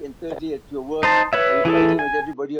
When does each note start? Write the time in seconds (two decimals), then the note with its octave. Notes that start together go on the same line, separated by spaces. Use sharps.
1.03 D#4 C5 A5
1.33 B4 C#5 E5
1.65 E3 E4 G#4 A4
1.99 G#5